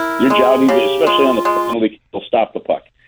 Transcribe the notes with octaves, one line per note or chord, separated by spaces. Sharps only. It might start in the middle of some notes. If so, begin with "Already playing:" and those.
Already playing: E4 A#4
G#3 G#4
C#3 G4
G#3 F4
G#3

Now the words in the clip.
your job, even especially on the penalty, will stop the puck.